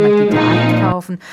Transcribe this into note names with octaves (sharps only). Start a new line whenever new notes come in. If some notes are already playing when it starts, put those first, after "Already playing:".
Already playing: G#3
A#2 F3 D#4